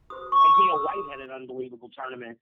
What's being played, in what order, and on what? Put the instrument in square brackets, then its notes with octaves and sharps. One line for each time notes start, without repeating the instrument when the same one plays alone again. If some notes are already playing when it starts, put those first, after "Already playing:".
[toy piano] F#4 C5 D#6
C#6
E6
D#6